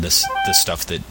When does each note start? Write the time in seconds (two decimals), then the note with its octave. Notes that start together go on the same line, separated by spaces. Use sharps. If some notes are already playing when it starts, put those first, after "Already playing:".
0.23 G5
0.29 C5
0.35 G5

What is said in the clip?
this the stuff that